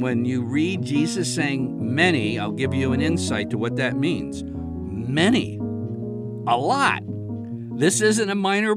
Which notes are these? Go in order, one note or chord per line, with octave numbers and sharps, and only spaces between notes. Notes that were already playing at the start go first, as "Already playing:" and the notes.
Already playing: A#3 C#4
G#2
G#2
A#3
B2
A#3
B2
E3 C#4
A#3
G#2
G#2
E3
G#3
F#2
F#2 A#3
B3
F#3 C#4
A#3 D#4
B2
B2 B3
C#3 C#4
G#3
E2
E2
F#3
A#3
G#2
G#2
G#3 A#3
A#2
G#3
A#2
D#3
F#3
G#2
G#2
A#3
A#2
A#3
A#2
F#3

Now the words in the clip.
when you read Jesus saying many, I'll give you an insight to what that means. Many, a lot. This isn't a minor